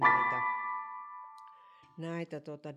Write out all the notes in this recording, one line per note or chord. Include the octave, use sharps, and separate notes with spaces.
A5 B5 C#6 D6 A6 B6